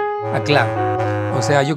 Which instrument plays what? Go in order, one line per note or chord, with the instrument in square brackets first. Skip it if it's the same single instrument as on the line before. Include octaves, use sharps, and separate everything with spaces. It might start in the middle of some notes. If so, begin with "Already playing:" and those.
Already playing: [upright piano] G#4
[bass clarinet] A2
G#2
A2
[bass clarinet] G#2 [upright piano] F#4
[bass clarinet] A2
G#2
A2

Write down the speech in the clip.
Aclaro. O sea, yo